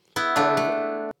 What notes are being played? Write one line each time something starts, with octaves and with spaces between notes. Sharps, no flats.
B3 E4
A3 D4
A3